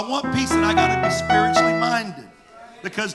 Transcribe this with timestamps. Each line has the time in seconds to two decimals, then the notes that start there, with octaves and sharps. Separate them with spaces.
0.24 E2 C4
0.51 E2 E4
0.76 C3 F#4
1.03 E2 E5
1.29 E3 F#5
1.56 E3 E5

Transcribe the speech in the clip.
want peace, then I got to be spiritually minded. Because